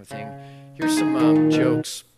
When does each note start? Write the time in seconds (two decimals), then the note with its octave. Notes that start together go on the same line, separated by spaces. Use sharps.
0.11 C#3
0.82 D#4
0.97 G#4
1.20 D#3
1.36 A#2
1.52 B2